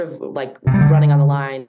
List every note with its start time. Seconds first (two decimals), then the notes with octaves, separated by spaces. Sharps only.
0.67 C3
0.74 G3
0.81 D3